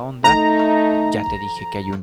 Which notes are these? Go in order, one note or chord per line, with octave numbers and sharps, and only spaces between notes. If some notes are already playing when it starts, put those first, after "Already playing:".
A3 D#4 A#5